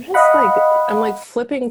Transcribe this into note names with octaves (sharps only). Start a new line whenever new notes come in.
D#5 F5 F#5 B5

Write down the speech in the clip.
just like I'm like flipping